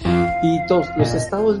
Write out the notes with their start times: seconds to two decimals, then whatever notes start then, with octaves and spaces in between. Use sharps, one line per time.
0.05 F2 F3 F5
0.99 A#2 D#5